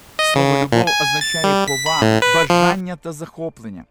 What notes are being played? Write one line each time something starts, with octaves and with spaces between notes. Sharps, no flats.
D#5
C#3
A#2
G#5
A6
G3
B6
B5
A2
B4
F3